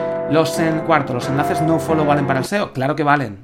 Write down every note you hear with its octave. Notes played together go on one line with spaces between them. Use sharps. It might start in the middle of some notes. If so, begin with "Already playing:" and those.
Already playing: G2 D3 F#3 B3 E4 E5
A2 F3 G#3 C4
F#1 E2 C3 E3 G3
F5
F5
E5
G1 F#2 C#3 F3 A#3 D#5
D5